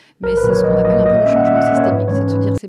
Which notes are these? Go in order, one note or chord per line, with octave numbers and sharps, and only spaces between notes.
A#1 A#4
B4
A#2 F#3
C#5
A#1 D#5
A#2 F#3 D#5
A#2 D#5
E5
A#3 C#4 E5
F#5
A#2 E5
F#5
A#3 C#4 E5
C#5
G#2 B4
E3 G#3 C#4 C#5
G#2 B4